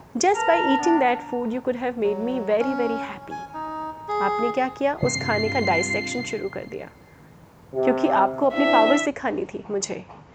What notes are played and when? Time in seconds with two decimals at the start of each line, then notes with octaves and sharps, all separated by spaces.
0.35 A#4 B4 A5 A#5
0.79 B3 D4
2.03 F#3
2.60 C#4
3.31 G#5
3.54 D#4
4.08 G#4
5.03 G2 C3 F4 C7
7.73 C3
8.53 C4 D4 E4 E5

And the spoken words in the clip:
just by eating that food, you could have made me very very happy. आपने क्या किया? उस खाने का डाइसेक्शन शुरू कर दिया। क्योंकि आपको अपनी पावर सिखानी थी मुझे